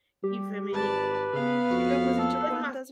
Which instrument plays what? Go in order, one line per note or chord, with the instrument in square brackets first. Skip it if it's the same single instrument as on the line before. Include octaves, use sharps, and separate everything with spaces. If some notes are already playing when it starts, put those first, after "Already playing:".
[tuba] G3 [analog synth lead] G4
[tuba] G#1 [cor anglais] B4 [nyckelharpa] D5 A5
[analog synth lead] C#3 [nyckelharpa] B3 F5
[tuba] F2 [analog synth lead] F#4
[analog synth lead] A#3 [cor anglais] A4